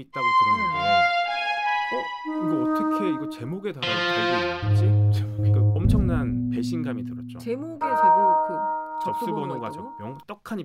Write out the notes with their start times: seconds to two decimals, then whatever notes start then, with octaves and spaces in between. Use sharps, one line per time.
0.15 C6
0.75 F5
1.30 G#5
1.66 B5
2.25 D#4
3.83 F3
4.62 G#2
5.38 G#2
5.84 A#2 B3
7.81 D#4 A#4